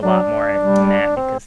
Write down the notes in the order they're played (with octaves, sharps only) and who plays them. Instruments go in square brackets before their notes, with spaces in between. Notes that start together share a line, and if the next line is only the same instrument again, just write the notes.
[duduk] F#3 [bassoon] D4
[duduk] G3
[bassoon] C4